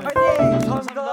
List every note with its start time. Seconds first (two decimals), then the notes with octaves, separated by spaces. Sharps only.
0.16 C5
0.27 D5
0.39 C2 B2 A3 D4 E5